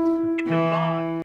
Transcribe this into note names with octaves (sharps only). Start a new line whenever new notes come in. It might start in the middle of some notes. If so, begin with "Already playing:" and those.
Already playing: E4
E3